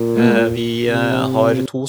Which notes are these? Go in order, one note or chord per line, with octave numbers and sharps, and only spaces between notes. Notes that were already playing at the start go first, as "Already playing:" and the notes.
Already playing: A#2
C3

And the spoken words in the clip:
Mm. Vi har to